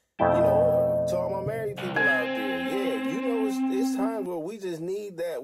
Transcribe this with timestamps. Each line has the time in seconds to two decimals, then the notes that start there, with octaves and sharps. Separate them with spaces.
0.19 F2 B2 A3 E4 G5 A5
1.78 C2
1.96 C4 G#5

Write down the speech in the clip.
you know, to all my married people out there, yeah, you know, it's, it's times where we just need that.